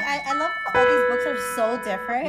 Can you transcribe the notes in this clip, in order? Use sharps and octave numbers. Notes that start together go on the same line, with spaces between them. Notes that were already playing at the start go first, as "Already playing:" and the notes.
Already playing: A6 C#7
E6
B4 G#6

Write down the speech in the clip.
think I, I love that all these books are so different.